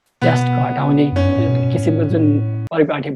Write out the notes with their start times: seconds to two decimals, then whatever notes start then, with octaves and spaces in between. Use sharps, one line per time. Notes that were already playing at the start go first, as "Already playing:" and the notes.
0.21 B2 B3
1.12 F#2 C#4
1.24 G2
1.35 A2
1.47 B2
1.78 A2
2.10 A2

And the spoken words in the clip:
टेस्ट घटाउने किसिमको जुन परिपाटी